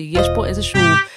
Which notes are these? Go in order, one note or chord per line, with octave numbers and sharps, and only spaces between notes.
E1 F4 C5 D#5
G#2 C3 G4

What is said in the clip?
יש פה איזשהו